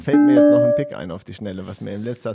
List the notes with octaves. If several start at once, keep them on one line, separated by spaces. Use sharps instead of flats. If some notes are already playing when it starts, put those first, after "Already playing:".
D4
D5